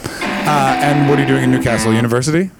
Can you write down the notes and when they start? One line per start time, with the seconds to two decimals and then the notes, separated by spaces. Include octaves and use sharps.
0.22 G3 G#3 B3 D4 F4
0.68 C4 E4 A4 F#5
1.68 A2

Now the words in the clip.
Uh, and what are you doing in Newcastle University?